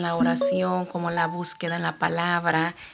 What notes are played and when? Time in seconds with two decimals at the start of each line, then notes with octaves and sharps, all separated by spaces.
0.20 B3
0.41 C#5
1.17 A5
1.68 G#6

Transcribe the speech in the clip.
la oración como en la búsqueda en la palabra,